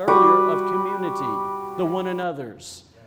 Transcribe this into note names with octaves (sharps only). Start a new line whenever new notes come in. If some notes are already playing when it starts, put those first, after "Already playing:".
G3 F#4 B4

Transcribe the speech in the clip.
earlier of community the one another's.